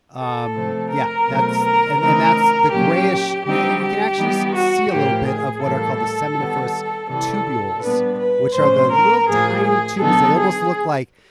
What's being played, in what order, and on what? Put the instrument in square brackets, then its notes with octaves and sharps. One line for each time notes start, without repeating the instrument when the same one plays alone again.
[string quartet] A4
C3 F3 A3 C4
A#4
B2 F#3 A3 C4
A#4
C#3 E3 A3 C4 D#4 A#4
A#2 F#3 A#3 C#4 G4
D3 G3 C4 D#4 G4
G4
E3 G3 B3 D#4
F#4
A2 F3 A#3 G4
G#4
A2 E3 G3 A#3 A4
D#3 G3 B3
C3 E3 G3 A4
A#2 G3 B3 D4 B4
B4
A2 F3 G#3 C#4 C5
A#4
A2 F3 A#3 G#4
G#4
D3 F#3 B3 D#4 A4
G#4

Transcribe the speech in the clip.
Um, yeah, that's and and that's the grayish. uh, You can actually see a little bit of what are called the seminiferous tubules, which are the little tiny tubules. They almost look like